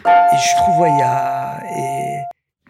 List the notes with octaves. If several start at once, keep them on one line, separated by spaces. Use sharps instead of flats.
F5 A5